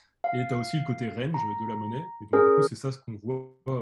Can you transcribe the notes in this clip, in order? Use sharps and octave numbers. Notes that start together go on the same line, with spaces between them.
F5
A#5
C#4 G#4 A#4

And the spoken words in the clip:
Et tu as aussi le côté range de la monnaie. Et donc, du coup, c'est ça ce qu'on voit